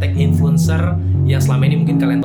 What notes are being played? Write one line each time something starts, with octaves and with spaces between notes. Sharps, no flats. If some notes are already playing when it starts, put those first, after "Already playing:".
Already playing: F#2
E3
E3
F#2
F#2
C#3
A3
E3
C#4